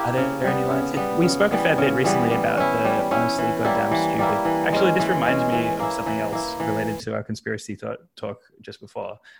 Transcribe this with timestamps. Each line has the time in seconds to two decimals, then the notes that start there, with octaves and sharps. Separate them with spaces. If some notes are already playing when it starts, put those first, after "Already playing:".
Already playing: A#3 E4 G4
0.17 C#3
0.44 G3 B3
0.70 C#3
0.97 G3 B3
1.23 C#3
1.51 E3 G3 B3
1.78 C#3
2.04 E3 G3 B3
2.31 G3
2.57 C#4 E4
2.85 G3
3.11 C#4 E4
3.38 E3
3.64 G3 A#3 E4
3.91 E3
4.19 G3 A#3 E4
4.45 E3
4.72 G#3 C#4
5.00 E3
5.26 G#3 C#4
5.52 E3
5.80 A#3 E4
6.06 E3
6.32 A#3 E4
6.60 E3